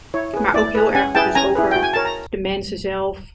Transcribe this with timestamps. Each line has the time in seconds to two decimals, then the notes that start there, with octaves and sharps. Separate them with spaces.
0.14 E4 C#5
0.34 G#4 B4
0.54 E4 D5
0.75 G#4 B4
0.95 C#4 F#5 G#5
1.15 E4 G#4 B4 G5 A5
1.35 C#4 G#5 A#5
1.55 E4 G#4 B4
1.71 F#4 G5
1.83 G#5
1.93 A#4 C#5 A5
2.05 A#5